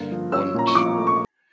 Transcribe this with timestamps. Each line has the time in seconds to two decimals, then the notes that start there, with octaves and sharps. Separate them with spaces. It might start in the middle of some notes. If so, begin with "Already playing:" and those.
Already playing: G2 D3 A#3
0.11 F3
0.32 C#4 E6
0.54 A#2 A#5
0.67 C#6
0.75 F3 D6
0.97 A3
1.07 C#6